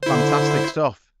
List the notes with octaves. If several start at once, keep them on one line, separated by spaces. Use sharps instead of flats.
D3 E4 C5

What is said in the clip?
Fantastic stuff.